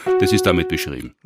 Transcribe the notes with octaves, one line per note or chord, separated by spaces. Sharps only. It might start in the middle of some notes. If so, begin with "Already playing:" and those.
F#4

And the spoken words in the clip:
Das ist damit beschrieben.